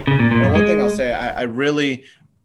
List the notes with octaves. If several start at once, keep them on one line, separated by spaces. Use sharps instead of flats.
C#3
A#2
A#2
F#2
G#3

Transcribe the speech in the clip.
Yep. And one thing I'll say, I, I really,